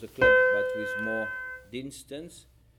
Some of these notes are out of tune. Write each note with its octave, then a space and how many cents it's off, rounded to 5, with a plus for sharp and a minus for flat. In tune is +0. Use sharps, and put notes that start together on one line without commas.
C5 -45